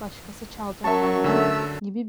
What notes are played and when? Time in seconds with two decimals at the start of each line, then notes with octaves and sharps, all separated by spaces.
0.84 F#3 C#4 F#4 A#4 E5 A5 C#6
1.24 D3 A3 E5 E6